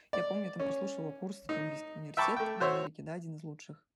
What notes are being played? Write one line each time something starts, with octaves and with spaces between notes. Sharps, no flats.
D5
C#4
D#4
E5 G5 A5 B5 C#6 D6
A3 G5
F#4 C5 C#5 E5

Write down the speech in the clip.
Я помню, я там прослушала курс на Колумбийский университет в Америке, да, один из лучших